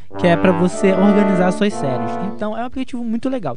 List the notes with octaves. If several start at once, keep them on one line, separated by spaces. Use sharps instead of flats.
G2
A3 D4 F#4 D#5 E5
A#2 A3 B3 F4